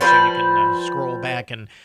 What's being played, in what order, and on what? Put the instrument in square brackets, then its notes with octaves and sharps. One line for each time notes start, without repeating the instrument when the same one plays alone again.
[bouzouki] F3 G3 B4 C5